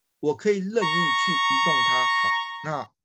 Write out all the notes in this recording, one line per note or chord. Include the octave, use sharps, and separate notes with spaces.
A#5 C#6